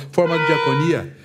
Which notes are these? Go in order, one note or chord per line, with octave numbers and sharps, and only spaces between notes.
A#4 B4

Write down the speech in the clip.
Fórmula de diaconia